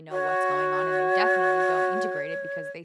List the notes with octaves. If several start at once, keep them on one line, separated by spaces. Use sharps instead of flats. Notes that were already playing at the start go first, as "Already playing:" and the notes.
F#4 C#5